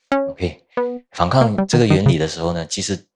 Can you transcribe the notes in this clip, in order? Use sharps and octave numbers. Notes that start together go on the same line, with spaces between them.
C#4
B3
A#3
G3
D#3
D#3
C#3